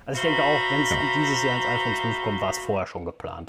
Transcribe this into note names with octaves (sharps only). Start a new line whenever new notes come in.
F#4 C5 E5 F5 A#5 B5